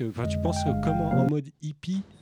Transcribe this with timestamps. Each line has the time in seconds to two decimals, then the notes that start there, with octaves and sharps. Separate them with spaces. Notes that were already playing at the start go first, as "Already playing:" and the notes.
0.23 F2 D3 G#3 D#5
0.45 G5
0.56 G5
0.67 G1 G2 D3 G#3 F5
0.85 F5
0.89 G5
1.11 C3 F3 A#3 F5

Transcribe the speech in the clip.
euh, Enfin, tu penses comme en, en mode hippie,